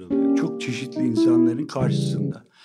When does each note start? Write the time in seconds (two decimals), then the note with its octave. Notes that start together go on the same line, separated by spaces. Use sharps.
0.10 A#3 C#4 D4 G4
0.96 D#4
1.17 E4
1.80 C#3 E3 G3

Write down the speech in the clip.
oluyor. Çok çeşitli insanların karşısında.